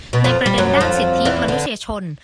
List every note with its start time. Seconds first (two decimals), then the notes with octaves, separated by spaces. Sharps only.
0.13 B2
0.24 F2 F3
0.46 G3
0.58 F#2 F#3
0.81 F2 F3
1.25 E2 E3
1.48 D3